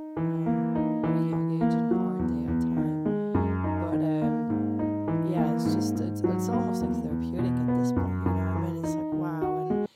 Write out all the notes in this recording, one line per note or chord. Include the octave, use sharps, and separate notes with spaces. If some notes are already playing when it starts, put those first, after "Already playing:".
Already playing: D#4
E3
A#3
D#4
E3
E3
A#3
F#3
E2
E2
D#3
G#3
F#2
D#4
D#3
A#3
G#2
D#4
E3
A#3
G#2
G#2
F#3
A#3
E2
E2
B2
B3
F#2
F#2
E3
D#4
D#3
F#4
G#3